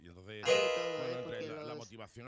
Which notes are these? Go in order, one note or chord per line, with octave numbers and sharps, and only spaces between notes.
F4 G#4 A#4 B4 D#5 E5